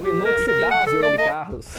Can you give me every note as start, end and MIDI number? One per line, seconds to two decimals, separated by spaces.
0.04 0.25 67
0.25 0.45 70
0.48 0.69 70
0.71 0.84 78
0.87 1.01 69
1.02 1.17 74
1.18 1.29 75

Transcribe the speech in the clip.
O inoxidável é, Eli vou... Carlos.